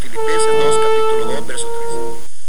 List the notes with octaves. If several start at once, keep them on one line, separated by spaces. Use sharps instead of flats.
A4
A1 G2 D3
A2 E3 A#3
A#4
F2 C3 G3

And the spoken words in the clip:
Filipenses 2, capítulo 2, verso 13.